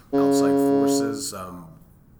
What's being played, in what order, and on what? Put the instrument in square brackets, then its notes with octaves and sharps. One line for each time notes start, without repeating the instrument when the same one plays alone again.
[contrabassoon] C#3